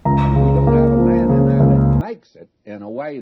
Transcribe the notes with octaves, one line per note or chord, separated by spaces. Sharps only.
C#2 A#5
C#3
A#3
F3
C#3
C#2